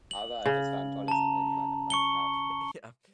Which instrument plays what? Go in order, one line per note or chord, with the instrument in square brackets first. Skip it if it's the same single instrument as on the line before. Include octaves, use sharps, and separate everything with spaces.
[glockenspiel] F#7
[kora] C#3
[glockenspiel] A5 A#5
C#6 C#7 G7